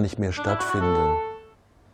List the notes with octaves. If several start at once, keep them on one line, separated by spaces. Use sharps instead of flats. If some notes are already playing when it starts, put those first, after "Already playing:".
D4
E4
F#4
F#4
A4